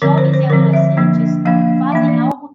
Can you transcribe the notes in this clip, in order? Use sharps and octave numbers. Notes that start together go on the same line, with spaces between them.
D3 F3 C4 A#4
C5
C5
D3 F3 C4 A#4
E5
F3 A#3 D4
F3 A#3 D4 F5
E3 A#3 D4 E5
D5